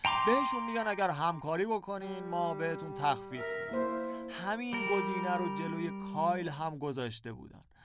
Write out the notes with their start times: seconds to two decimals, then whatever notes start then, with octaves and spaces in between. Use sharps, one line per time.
0.05 G5 A#5 C6 D6
1.99 G3
3.33 A#4 E5
3.71 A#3 E4 C5
4.73 G3 A#4